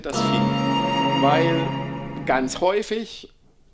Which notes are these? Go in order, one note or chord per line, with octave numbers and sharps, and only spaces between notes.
C#2 C#3 E3 F3 A#3 E4 A#5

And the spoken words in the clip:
das finden. Weil ganz häufig